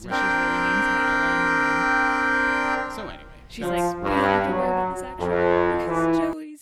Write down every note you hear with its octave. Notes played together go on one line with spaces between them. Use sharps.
C4 D4 A#4 G5
F3
G2
F#3
F2
E3